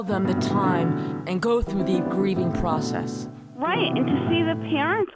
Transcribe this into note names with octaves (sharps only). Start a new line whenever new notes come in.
A2
G2 B2
A2 C3
C3 E3
D3 F#3
E3 G3
C4 E4
B3 D4
E3 G3
D3 F#3
A2 C3
A2 C3
B2 D3
F#3
C3 E3
B2 D3
G2 B2
A2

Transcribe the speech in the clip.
them the time and go through the grieving process. right and to see the parents